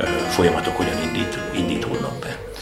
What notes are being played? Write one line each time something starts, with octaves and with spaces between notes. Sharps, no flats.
F3 F4
D#4
B3
F4
B3
B3
G#3 F4
D#4
D4 F4
G#3
G#3
F3
A#2
A#3